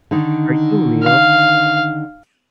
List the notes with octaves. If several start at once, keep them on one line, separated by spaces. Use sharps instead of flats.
D3 D#3 D#4
F5